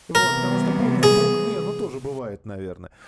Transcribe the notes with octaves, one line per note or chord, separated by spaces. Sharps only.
C3 E3 G3 B3 A#4
G#4